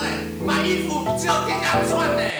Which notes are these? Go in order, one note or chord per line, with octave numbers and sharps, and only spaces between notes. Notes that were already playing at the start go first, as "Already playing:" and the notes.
Already playing: E2 D3 A3
E2 E3 G3
E2 B2 G3 E5 A5
A5 D6
G5 B5
E2 B2 A3 D5 G5
E5
D5